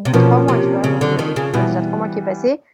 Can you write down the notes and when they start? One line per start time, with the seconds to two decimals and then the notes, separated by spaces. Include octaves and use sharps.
0.05 C3
0.13 B2 F3 A#3 C#4
0.48 C3
0.84 C#3
1.01 D3
1.19 D#3
1.36 C#3
1.54 B2 E3 G3 B3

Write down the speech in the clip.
bout de trois mois, tu vois, donc euh, mm. tu as déjà trois mois qui est passé,